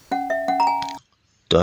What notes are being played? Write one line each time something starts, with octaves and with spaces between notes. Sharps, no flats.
C#4 F#5
E5
C#4 F#5
A#5
G#5